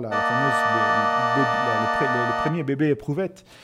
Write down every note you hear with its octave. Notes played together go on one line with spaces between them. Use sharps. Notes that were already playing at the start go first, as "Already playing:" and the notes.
A#3 D5 D#5 F#5 A5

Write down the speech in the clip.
la, la fameuse bé, bé, la, les, les, premiers bébés éprouvettes.